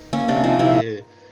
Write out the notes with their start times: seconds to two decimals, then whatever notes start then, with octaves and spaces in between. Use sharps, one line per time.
0.13 A#3 C#4
0.28 C3 D4
0.44 F3 D#4
0.59 C3 E4